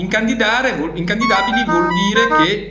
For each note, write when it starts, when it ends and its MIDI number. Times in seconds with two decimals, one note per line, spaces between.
1.21 1.35 85
1.35 1.49 83
1.52 1.63 79
1.68 1.89 63
1.90 2.08 83
2.15 2.27 72
2.30 2.43 63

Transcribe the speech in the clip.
incandidabili vuol dire che